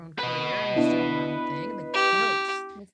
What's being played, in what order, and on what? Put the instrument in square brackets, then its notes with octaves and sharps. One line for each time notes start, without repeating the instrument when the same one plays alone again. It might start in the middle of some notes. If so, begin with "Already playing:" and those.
[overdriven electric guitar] B4 D#5
[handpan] B3 D4 E4
[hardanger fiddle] G4